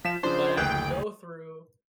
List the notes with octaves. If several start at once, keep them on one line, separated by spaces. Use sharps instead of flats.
F3 B6 E7
C#3 F3 D4 C5
F#1 D2 G5 F#6